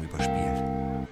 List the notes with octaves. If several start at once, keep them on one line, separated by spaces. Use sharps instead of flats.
C2 A#4 F5 G5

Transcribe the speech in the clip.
überspielt.